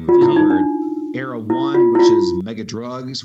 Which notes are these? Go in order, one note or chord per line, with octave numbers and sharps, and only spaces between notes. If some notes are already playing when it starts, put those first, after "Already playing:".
F4
E4
D#4
D4
E4
F4
E4
F4